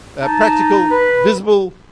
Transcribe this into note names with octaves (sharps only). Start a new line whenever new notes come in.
D#4 A5
B4 B5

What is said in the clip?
uh, practical visible